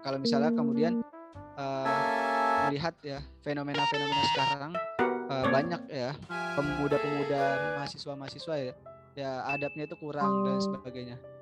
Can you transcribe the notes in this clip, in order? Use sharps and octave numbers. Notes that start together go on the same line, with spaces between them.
A#3
A#3 C#4 A4 E5 G#5 A5
A#4 A#5
A4
D#3
B4 A#5
E5
B3 F#4 G4 A#4 B4 F#5
A#3 C4 C#5 D5 G5
F3 G4 E5 G#5 F6
A#3 G#4 A4 E5
B4 D5 G#5
E7
G3 C6 D#6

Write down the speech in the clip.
Kalau misalnya kemudian uh, melihat ya fenomena-fenomena sekarang uh, banyak ya pemuda-pemuda mahasiswa-mahasiswa ya ya adabnya itu kurang dan sebagainya.